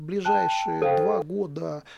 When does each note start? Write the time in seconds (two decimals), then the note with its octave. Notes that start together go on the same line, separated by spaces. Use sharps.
0.25 G5 A5 F#6
0.82 A4 C5 F5 G5